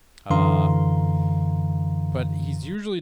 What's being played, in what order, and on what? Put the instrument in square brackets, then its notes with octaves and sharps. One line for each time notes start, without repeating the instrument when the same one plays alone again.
[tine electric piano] F#2 D3 E3 F5 A#5 C6